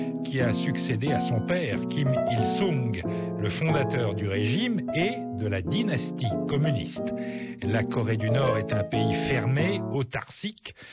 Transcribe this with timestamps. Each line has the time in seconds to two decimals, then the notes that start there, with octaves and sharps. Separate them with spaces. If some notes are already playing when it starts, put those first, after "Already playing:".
Already playing: C3 E3 G#3 B3
0.40 C3 F3 A#3
1.06 C3 F3 A#3 F#5
1.71 B2 F#3 A3
2.06 D#5
2.16 E5
2.27 F5
2.37 B2 F#3 A3 F#5
3.03 A2 F3 G#3
3.68 A2 F3 G#3 G#5
4.34 B2 G#3 B3
4.88 E5
5.00 B2 G#3 B3 F5
5.64 D3 F3 G#3 B3
6.24 F5
6.30 D3 F3 G#3 B3 E5
6.64 E5
6.96 B2 G3 A#3 D#5
7.62 B2 G3 A#3
8.20 D#5
8.27 C#3 E3 A3 D5
8.43 C5
8.49 C#5
8.71 D#5
8.92 C#3 E3 A3 F5
9.59 A2 F#3 A3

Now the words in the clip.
qui a succédé à son père Kim Il-sung, le fondateur du régime et de la dynastie communiste. La Corée du Nord est un pays fermé, autarcique,